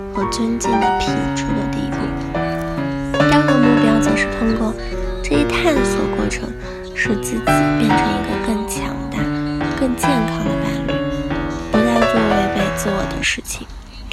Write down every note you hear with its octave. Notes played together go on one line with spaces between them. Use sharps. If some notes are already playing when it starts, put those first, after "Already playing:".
Already playing: G3
B5
A#2 A#5 C#6
G3 A#5
G5
F#5 A#5
C#3
C#3
E2
E3 D5 F#5
C#3
C#5
D3 D5
C#5
G2
C#5
G3 D5
A#2
F#3
A#2
G3
B2
F#3
B2
D3 E5 G5
E2 F#5 A#5
G3
C#3
D3
E2
E3 G5 B5
C#3 C#5
D3 C#5
E2
B2 D5
D5
C#5 E5
E2
D5 F#5
E3 C#5 E5
C#5
C#3